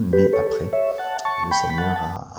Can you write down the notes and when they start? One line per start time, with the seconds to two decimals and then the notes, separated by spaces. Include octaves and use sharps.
0.13 G4 B4
0.33 A4 C#5
0.73 C#5 E5
0.98 F#5 A5
1.25 A5 C#6
1.51 G5 B5
1.70 B5
1.78 F#5 A5
1.96 A5